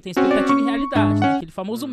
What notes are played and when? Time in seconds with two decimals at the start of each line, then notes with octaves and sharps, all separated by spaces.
0.16 C4 C#4 F#4
0.31 D5
0.49 C#4 C#6
0.95 G#2 D4 E5
1.22 C#4 F#5